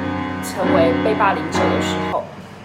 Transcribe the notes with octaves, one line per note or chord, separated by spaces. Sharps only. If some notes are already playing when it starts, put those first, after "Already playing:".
Already playing: F#2 D3 F#3 C4 F#4
F#2 D3 F#3 C4 F#4
F#2 D#3 F#3 A#3 F#4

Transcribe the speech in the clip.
成为被霸凌者的时候。